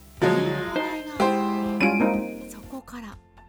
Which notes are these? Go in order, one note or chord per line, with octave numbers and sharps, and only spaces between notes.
D3 F3 F#3 G#3 C#5
D#4 C5
G#3 E4 G4 C5
G3 C#4 F4 D7 D#7
A#3 C4 D#4